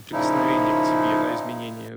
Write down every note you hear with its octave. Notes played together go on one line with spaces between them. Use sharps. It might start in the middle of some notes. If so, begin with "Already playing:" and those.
A#2 C#3 F3 D#4 E4